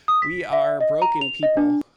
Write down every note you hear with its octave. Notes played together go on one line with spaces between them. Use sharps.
D#6
B6
E5
D#5
A#5
F7
D#5
D4